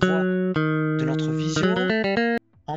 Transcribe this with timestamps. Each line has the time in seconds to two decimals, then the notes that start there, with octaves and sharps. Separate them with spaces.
0.03 F#3
0.56 D#3
1.56 D#3
1.63 F#3
1.77 F#3
1.90 A3
2.04 G3
2.17 A#3